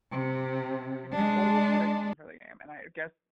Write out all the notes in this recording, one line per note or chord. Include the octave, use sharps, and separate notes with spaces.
C3
G#3 D4